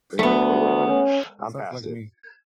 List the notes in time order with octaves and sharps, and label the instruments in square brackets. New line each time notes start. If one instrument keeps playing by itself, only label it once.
[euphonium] D2 [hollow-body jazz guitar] A3 B3
[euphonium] C#4